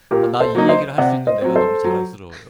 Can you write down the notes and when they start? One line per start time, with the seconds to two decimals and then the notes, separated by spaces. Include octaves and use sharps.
0.11 A#2 G4 A#4
0.40 A4 C5
0.55 F#3 A#3 D#4
0.69 C5 D#5
0.98 C3 D5 F#5
1.27 C5 D#5
1.42 F#3 C4
1.56 A4 C5
1.84 F#3